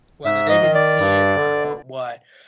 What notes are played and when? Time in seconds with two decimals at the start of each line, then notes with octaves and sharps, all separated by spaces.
0.25 G#2 E5
0.49 D#5
0.62 D#3
0.75 D5
0.99 G2
1.36 D3